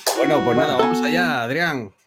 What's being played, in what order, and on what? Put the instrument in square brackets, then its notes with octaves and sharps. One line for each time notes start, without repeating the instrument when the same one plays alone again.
[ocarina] E4 [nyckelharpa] F#4
[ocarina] B3 [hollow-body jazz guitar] A4 G#5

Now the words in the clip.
Bueno, pues Bueno. nada, vamos allá, Adrián.